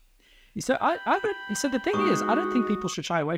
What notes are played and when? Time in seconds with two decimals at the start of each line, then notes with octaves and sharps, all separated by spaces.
0.79 G5 B5
1.93 G#3 B3 D#4 F#4 C#6 D#6